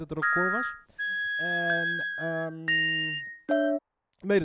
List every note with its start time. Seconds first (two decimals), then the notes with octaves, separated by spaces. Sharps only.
0.22 D#6 F6 G#6 A#6
0.99 G#6
1.70 G6
2.68 A#6 F7
3.49 D4 C#5 E5 G6